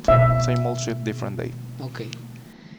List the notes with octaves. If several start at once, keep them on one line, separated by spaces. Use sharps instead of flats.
B2 E5